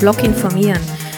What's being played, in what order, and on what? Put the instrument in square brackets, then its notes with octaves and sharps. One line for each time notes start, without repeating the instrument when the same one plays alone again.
[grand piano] B2 A3 C4 B4